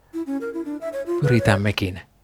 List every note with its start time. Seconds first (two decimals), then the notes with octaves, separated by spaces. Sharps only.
0.14 E4
0.26 C#4
0.41 A#4
0.54 E4
0.65 D4
0.81 E5
0.93 C#5
1.06 F4
1.23 B4
1.39 C#5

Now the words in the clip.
Pyritään mekin